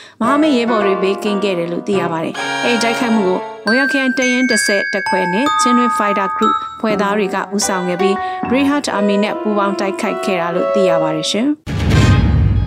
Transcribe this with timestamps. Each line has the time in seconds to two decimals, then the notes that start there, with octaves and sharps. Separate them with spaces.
0.24 G#3 E4 A4
0.43 B3 D#4
0.67 F4 F#4 B4
0.81 G3 G#3 A#3 F4
1.25 A#3 B3 D#4
1.93 C#3 F3 G3
2.35 C#3 A#4 G5 G#6
3.10 A3
3.67 G6
4.22 C#7
4.50 G#6
5.06 A5
5.46 D#6
6.42 E6
6.90 F#3 G4
7.61 B4 D5 G5 B5
7.99 F#4
8.16 A#6
8.43 F#2 E7
8.89 B4 D#5
9.28 E4 F4
10.02 F#4 E5
10.54 C#5 E5